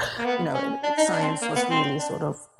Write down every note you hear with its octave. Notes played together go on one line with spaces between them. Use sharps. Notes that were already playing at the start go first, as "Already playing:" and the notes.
A#3
B3
C#4
D4
D#4
D4
C4
A#3
B3
C4
D4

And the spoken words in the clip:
you know, science was really sort of,